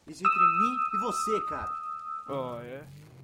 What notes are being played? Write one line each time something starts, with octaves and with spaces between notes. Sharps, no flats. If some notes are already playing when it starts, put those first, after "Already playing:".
D#6 E6